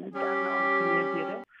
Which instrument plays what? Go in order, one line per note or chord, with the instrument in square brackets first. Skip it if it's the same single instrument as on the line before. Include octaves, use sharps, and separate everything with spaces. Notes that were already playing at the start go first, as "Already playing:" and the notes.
[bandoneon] G3 C#4 [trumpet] G4